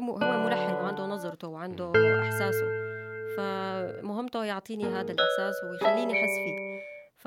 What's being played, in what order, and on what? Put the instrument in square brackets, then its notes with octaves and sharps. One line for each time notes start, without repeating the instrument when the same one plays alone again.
[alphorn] D3 [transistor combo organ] F#3 B4 [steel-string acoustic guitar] D4 [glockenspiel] A5 F#6 F#7
[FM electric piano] A2 A4 F6 G6 C7
[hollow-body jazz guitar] G#2 A#3 G#4
[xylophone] B4 C#5 E6 [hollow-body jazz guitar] D#5 [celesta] F#6
[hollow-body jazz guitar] G3 A5 [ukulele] G#4 E5
[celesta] D5 C#7 D7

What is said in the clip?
م- هو ملحن وعنده نظرته وعنده إحساسه. فمهمته يعطيني هذا الإحساس ويخليني أحس فيه. ف